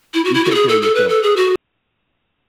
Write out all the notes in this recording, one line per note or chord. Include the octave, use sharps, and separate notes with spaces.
E4
F#4
E4
F#4
A4
G#4
A4
A4
B4
A4
G#4
F#4